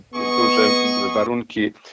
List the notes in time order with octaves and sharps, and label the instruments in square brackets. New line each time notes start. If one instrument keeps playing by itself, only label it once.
[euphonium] B3 [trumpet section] G#4 D#5 C#6